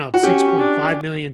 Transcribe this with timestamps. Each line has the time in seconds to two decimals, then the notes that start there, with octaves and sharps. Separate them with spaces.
0.14 F#4
0.23 C#4 G4
0.59 D4